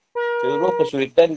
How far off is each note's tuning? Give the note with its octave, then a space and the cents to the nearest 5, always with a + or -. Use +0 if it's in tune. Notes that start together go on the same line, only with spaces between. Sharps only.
A#4 +35